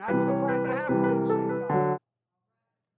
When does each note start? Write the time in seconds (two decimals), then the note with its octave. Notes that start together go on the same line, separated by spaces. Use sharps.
0.08 C3 E3 G3 B4
0.28 C#5
0.48 B4
0.64 B4
0.69 C5
0.89 C3 E3 G3 B4
1.04 B4
1.09 A#4
1.30 A4
1.49 B4
1.69 D3 F#3